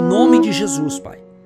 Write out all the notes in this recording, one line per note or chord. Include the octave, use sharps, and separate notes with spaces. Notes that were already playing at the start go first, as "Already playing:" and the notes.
Already playing: B3
E4
C#4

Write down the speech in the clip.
nome de Jesus, Pai,